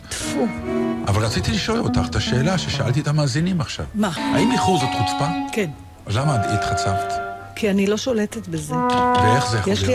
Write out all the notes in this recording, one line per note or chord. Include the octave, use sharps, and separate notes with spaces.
D3 D#3 A#3 D#4
E2 C3 A#3 E4 F#4
B1
C#2
B3
E2
A3
D2
C#3
A3 C#4 D4 B5
A#5
F#5
C#4
G3 F5
B3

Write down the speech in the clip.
טפו. אבל רציתי לשאול אותך את השאלה ששאלתי את המאזינים עכשיו. מה? האם איחור זאת חוצפה? כן. אז למה התחצפת? כי אני לא שולטת בזה. ואיך זה יכול יש להיות?